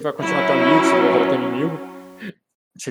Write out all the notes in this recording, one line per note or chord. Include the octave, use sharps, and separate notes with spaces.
F#3 C#4 E4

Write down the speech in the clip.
vai continuar teu amigo, se ele vai virar teu inimigo, se